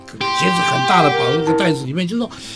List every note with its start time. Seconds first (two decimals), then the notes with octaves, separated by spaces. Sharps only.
0.21 G4 C6
0.89 F#5
1.12 A#4
1.47 E4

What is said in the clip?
鞋子很大的绑在那个袋子里面，就是说